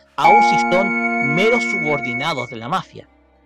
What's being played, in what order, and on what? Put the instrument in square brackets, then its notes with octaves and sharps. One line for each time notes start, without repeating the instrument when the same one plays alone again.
[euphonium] A#3 [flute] F4 [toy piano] G#5 [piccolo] C#7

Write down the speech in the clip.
aun si son meros subordinados de la mafia.